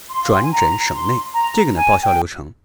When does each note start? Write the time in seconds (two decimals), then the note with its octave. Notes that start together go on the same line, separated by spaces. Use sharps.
0.10 C6
0.24 F5
0.32 G5
0.42 G#5
0.52 A#5
0.93 C6
1.34 A#5
1.76 G#5
2.03 G5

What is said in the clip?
转诊省内这个呢报销流程。